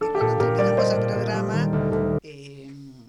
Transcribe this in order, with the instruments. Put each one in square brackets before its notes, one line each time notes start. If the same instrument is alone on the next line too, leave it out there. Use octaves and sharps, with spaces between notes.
[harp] D4 [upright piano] A4
[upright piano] G4
[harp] A#2 [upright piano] A4
[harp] A#2 [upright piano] G4 A#4
[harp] G3 [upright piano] A#4 D5
[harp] D4 [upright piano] C5 D#5
[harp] A#2
A#2
G3
D#3
D2
D2